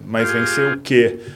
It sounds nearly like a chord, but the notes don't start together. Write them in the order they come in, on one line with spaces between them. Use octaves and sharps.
F4 G4 G#4